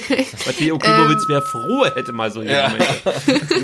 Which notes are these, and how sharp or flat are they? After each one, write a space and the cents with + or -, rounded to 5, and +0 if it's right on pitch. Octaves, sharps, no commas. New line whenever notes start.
E6 -40